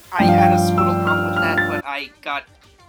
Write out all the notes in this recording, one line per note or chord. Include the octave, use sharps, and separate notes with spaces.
G2 F3 G5
F5
G5
E6
F6
F6
A6